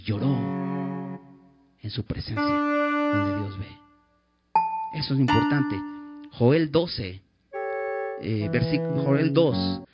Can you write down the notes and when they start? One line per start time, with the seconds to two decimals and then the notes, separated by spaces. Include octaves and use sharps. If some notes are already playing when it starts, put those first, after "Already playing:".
0.16 C#3 F#3
2.37 D4
4.55 A5
5.28 D4 A#5
7.53 G4 A4 C#5
8.41 E3
8.90 C#3
9.50 F#2 F#3 A#3 C4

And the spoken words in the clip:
lloró en su presencia, donde Dios ve. Eso es importante. Joel 12, eh, Joel 2,